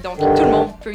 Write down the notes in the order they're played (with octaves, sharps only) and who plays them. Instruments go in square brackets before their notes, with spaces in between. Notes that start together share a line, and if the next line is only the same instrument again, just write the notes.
[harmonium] G2 D3 D#3